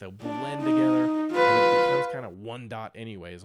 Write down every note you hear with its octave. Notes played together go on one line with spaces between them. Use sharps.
D4
D#4
F4 B4